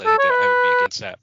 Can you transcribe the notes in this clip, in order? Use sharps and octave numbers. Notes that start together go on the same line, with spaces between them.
A4
C#5
B4